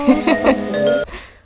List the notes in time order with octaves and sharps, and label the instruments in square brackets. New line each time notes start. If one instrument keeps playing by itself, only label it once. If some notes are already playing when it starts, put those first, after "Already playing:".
[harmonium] G#3 B3 [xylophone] F#5
[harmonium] G#2 [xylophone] E5
[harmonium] G#3 B3
[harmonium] C#3 [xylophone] D5
[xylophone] B4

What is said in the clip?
Je sais pas trop, là.